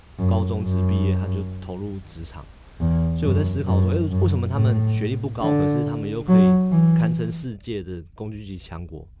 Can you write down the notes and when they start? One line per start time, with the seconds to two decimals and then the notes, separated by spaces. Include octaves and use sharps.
0.19 F#2
0.62 F#2
2.80 E2
3.23 F#2
3.67 F#2
4.11 F#2
4.54 A2
5.41 D3
6.28 F#3
6.72 E3